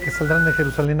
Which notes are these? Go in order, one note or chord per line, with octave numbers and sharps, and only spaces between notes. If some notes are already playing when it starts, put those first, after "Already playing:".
B6
F6
F#6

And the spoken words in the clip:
que saldrán de Jerusalén